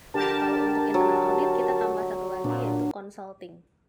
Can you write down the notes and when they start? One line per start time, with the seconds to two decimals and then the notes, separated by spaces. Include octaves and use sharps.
0.14 D3 G4 A#4 A5
0.94 F#3
2.44 A#2 D4